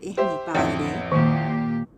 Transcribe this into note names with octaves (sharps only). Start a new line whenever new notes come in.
G4 C5 E5
A1 F2 E5 G5
A#2 D#3 A#3 G4